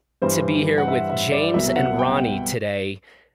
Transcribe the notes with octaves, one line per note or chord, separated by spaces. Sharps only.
G2 E3 G3 C5
F#5
E5
E5
D5
C2 B2 F#3 E5
E5
F#5
G5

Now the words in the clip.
to be here with James and Ronnie today.